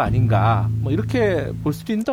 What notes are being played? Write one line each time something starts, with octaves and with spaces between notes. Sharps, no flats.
A1 E2